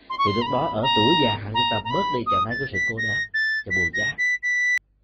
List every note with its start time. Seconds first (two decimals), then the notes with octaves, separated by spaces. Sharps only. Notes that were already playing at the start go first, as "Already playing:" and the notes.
0.09 C6
0.18 C#6
0.27 C6
0.41 A#5
0.46 B5
0.82 A#5
1.54 A#5
1.84 A#5
1.90 B5
2.26 D#6
2.50 A6
2.73 B6
2.97 A#6
3.34 A6
3.70 B6
3.93 A#6
4.18 B6
4.42 B6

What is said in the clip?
thì lúc đó ở tuổi già chúng ta bớt đi trạng thái của sự cô đơn và buồn chán